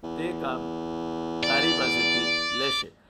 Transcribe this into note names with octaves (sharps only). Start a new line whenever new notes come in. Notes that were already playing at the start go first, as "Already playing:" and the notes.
E2
D5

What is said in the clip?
તે કામ તારી પાસેથી લેશે.